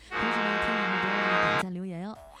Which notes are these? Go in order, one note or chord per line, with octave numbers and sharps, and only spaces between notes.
G#2 F3 A#3 D#4 F#4
F#4
D#5